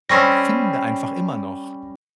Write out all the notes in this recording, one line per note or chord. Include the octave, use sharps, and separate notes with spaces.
G3 C4 C#4 B5 C#6 A#6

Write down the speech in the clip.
finde einfach immer noch,